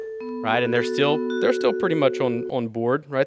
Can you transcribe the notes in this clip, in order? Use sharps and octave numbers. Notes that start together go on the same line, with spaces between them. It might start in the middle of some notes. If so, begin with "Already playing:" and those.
Already playing: A4
B3
F#4
F#4 A4
B3
F#4